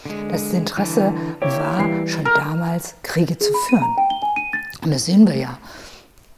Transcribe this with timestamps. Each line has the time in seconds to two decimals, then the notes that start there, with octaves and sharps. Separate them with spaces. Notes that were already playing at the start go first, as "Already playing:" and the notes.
0.05 D3 G#3
0.77 D3 E3
1.42 A#3 E4 G4 C#5
1.78 E3 G3 C7
2.25 A#4
3.41 G#4
3.54 B5
3.69 D#7
3.82 A#5
3.98 G5
4.10 G7
4.22 G#5
4.36 D#7
4.53 A6